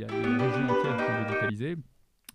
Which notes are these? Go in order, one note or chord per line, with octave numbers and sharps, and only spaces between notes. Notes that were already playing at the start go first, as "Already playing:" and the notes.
E4 G4
B3
D4 G4 B4
B3
D4 G4 B4
A#3
D#4 G4
A#3
D#4 G4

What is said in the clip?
y a des régions entières qui sont dévitalisées